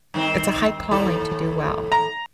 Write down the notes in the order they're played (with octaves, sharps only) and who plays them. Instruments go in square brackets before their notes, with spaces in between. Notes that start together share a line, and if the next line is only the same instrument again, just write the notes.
[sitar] G2 D#3 C4
D#2 A2 A4
[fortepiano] A#5